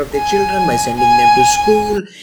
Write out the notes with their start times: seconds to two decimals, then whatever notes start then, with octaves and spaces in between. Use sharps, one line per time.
0.16 G#5
0.97 G#5